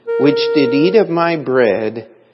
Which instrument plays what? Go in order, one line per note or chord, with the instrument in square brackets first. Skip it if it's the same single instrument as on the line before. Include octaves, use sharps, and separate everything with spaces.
[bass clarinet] A#4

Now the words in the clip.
which did eat of my bread,